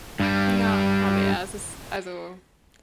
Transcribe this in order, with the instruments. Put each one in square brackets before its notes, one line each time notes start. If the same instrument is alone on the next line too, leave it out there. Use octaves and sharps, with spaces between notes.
[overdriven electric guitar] G2 G3